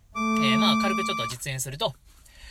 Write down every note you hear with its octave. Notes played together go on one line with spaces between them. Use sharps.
A3 D6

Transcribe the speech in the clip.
えー、まあ、軽くちょっと実演すると、